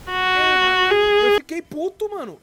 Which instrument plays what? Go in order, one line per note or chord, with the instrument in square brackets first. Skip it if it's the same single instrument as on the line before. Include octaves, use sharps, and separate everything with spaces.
[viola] F#4
G#4